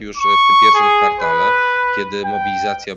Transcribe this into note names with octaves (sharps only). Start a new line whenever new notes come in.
C#6
G#4
B4
G5